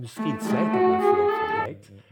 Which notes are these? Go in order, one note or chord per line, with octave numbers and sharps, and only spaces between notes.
A3
A3
F#4
G#4
A4